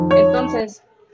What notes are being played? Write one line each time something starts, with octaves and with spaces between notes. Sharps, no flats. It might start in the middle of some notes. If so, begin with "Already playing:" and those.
Already playing: F2 D#3
C#5